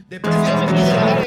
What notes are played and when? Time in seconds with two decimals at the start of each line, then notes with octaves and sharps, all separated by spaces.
0.24 E2 G#3
0.46 B2 G3 C4
0.67 E2 F#3
0.90 B2 G3 C4
1.01 A3